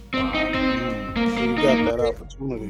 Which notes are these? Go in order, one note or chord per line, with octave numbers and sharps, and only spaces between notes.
C4
D#4
C4
A#3
A#3
D#4
A#3